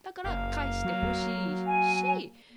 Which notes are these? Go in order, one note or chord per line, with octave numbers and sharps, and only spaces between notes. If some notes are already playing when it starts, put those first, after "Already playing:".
F#1 A#3 F5
F#3
G#5